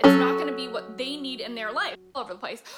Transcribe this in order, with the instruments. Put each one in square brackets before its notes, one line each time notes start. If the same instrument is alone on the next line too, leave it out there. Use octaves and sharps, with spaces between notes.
[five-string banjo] F#3 C#4 A4